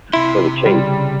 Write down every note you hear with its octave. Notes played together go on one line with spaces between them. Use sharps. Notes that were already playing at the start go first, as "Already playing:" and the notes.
C3 E4 C6
C#3 G3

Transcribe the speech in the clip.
for the chase.